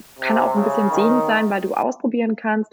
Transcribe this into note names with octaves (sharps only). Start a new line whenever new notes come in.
C3
C#3
D#3